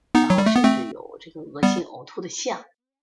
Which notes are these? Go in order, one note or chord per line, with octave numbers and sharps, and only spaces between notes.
B3 D#4
F#3
G3
A3
B3
A3 C4
G3 B3